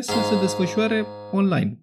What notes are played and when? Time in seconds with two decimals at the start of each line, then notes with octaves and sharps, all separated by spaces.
0.09 G#2 F4